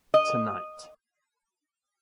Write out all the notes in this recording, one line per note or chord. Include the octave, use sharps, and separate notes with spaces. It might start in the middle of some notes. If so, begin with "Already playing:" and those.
D#5